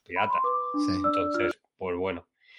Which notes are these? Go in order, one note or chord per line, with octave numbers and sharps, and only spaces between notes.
B5
C6
B4 D6
D4
D5 E6
F4 F6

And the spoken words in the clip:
piratas. Entonces, pues bueno.